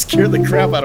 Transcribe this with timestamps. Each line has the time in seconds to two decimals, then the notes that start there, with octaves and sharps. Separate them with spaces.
0.13 C3 G3 D4 E4
0.34 F4
0.53 A4